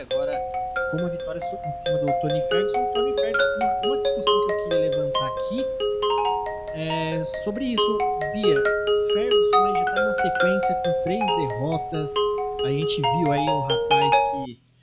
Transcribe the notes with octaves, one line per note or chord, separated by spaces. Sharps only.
C5
F#5
F#5
C5 F6
C5
C5
F5
F5
C5
F5
C5
G#4 F#6
F#5
G#4
C#5
F6
C#5 F#6
F#5
G#4
C#5
G#4 C6
D#5
C5
C5
D#5 C6
C5
C5
G#4
G#4 C6
A#5
G#5
F#5 A#5
D#5
D#5
D#5 A#5
C5
D#5
D#5
G#4 C6
F#5
D#5
G#4
F#6
D#5 F6
G#4
G#4
G#4
F#5 D#6
F#5
F#6
C5 F6
F#5 F#6
F#6
C5 F6
F#5
C5
F#5
G#5
G#4 A#5
D#5
F#5
G#4
G#4 C6
F#5
G#4
G#4
F5 A#5
F5
G#5
C#5 A#5
A#4
A#4 G#5
A#5
C#5 G#5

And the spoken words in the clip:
Agora com uma vitória em cima do Tony Ferguson. Tony Ferguson, uma, uma discussão que eu queria levantar aqui é sobre isso. Bia, Ferguson aí já tá numa sequência com três derrotas. A gente viu aí o rapaz que